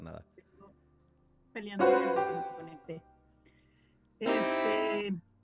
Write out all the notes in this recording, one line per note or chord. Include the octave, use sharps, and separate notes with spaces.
C#4 F4 F#4 B4 C5
G4
C4 D#4 E4 G4